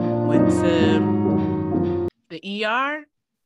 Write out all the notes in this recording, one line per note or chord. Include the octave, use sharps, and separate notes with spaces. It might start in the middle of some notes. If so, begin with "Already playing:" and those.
Already playing: A#2 F3 D4
D4
D4
F#2 F3 D#4
D#4
G#2 F#3
F#2 D#3 F#3
F#2 F3 F4